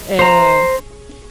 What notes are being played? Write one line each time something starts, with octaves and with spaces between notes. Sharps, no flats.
C5 A#5